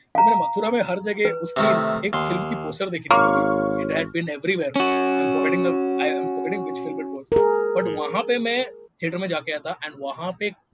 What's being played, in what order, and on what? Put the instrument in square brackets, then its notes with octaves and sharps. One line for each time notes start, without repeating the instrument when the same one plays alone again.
[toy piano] F5 A#5
B4
[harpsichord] C3 D#3 A3
D#2 C6
[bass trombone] G#1 [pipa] A#3 [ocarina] C#5 [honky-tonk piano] C6 C#6 F6
[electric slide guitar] C#4 F#4
[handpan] G#4 A#4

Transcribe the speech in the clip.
तो मैंने मथुरा में हर जगह उसकी एक फ़िल्म की पोस्टर देखी थी तभी। It had been everywhere I am forgetting the I am forgetting which film it was but वहाँ पे मैं थिएटर में जाके आया था एंड वहाँ पे